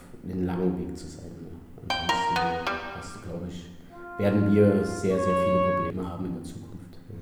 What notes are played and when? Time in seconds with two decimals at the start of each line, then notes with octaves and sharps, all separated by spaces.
1.90 G5
2.09 A#4
2.36 B3
2.67 G3
3.91 F4
5.11 C#5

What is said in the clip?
einen langen Weg zu sein. Ne? Ansonsten hast du, glaube ich, werden wir sehr, sehr viele Probleme haben in der Zukunft.